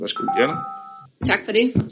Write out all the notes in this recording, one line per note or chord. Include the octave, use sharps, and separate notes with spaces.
E6
G5
D#6
E6